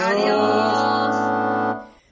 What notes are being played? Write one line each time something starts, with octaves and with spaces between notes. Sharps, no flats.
F3 A3 C4 F#4
A2 A3 B3 C#4 D4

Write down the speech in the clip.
Adiós.